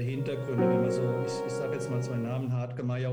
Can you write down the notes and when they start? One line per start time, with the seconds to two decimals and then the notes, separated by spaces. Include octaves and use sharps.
0.13 C2 C#4 A#4
0.58 F#3 C4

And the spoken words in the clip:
Hintergründe, wenn man so, ich, ich sage jetzt mal zwei Namen, Hartgemeier